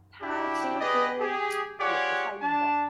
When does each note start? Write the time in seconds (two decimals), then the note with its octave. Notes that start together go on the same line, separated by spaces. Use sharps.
0.21 D4 E4 F#4 G4
0.80 G4 G#4 B4 D5 D#5
1.20 G4 G#4
1.80 F4 G4 G#4 C#5 D5 F#5
2.42 D4 A5